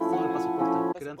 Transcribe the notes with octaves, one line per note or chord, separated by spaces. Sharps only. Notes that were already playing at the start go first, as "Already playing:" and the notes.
Already playing: F3 A3 C#4 E4
F#5 G#5
F3 A3 C#4 E4